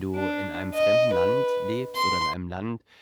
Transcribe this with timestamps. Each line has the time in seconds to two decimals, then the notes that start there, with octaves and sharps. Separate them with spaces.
0.15 D4
0.74 D#5
1.13 B4
1.96 C6